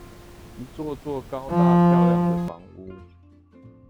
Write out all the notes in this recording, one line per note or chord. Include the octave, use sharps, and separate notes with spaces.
F3